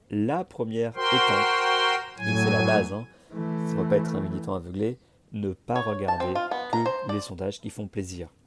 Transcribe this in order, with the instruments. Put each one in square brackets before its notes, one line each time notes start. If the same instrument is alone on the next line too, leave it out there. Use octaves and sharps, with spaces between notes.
[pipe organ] F#4 A#4 C5 G5 C6
A2 F#3 G#5
[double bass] E3 A3
[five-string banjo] C#5
A5
C4
F4
B3
A#5
C5
D5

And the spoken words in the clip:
La première étant et c'est la base, hein, ça ne va pas être un militant aveuglé, ne pas regarder que les sondages qui font plaisir.